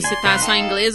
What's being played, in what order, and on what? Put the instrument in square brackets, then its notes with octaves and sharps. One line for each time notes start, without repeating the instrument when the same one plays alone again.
[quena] D5 [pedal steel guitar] G#5 [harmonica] C6
[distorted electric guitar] C2 [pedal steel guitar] B4 F5 [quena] F#6
[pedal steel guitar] D#4 F5 [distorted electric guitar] A4 [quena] G5